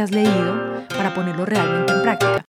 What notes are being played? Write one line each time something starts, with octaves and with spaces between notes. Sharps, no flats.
G5
A#2 G3 C4 F5
F3 C4
C3 G3 C4 F5
F5
A#2 G3 F5